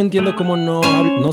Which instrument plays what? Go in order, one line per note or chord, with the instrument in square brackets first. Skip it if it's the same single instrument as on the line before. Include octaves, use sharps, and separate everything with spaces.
[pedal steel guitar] A3 G#4
F#5
[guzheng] C#4 G#5 [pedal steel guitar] C5 C#5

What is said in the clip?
entiendo cómo no, no